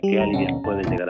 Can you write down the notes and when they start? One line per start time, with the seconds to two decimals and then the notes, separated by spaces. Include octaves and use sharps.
0.03 G3 G4
0.20 A1 D#2 A#5
0.33 D#2 B2 D3 C#4
0.64 F1 G2 A5
0.83 E1 B1 B2 E3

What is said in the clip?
que alguien puede llegar